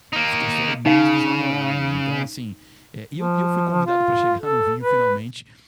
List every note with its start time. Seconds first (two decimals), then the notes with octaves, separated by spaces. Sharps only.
0.13 A#3 D#4
0.86 C#3 D#4 F5
3.13 F3
3.86 F4
4.40 A4
4.82 B4